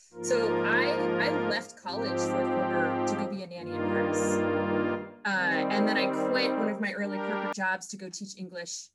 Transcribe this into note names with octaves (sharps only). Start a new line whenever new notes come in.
G#2 F3 A#3 F4 A#4
G#2 F3 C4 G4
G2 D#3 A#3 F4
D#3 G3 C4
G3 D4 G4 A#4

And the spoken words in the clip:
So I I left college for a quarter to go be a nanny in Paris. Uh, and then I quit one of my early corporate jobs to go teach English